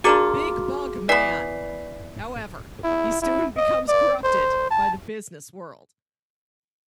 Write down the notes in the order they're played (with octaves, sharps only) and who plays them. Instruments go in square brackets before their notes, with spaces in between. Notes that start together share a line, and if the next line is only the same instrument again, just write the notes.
[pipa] A#3 D4 F4 [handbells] F#4 G#4 D6
[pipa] E3 B3 [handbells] D5 B6 C7
[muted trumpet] E4
E4
D#5
D5
C5
A5